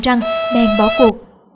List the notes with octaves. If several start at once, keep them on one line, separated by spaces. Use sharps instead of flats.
E5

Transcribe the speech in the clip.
răng, bèn bỏ cuộc.